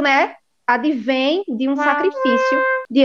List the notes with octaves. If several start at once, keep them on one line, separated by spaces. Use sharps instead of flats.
D4
C5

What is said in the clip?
né, advém de um sacrifício de